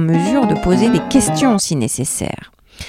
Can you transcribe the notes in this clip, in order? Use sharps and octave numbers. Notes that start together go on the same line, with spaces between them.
C#4
D#4
G#3
F5
B2
A3
F#2
G#3
D#3
D5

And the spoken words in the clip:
mesure de poser des questions si nécessaire.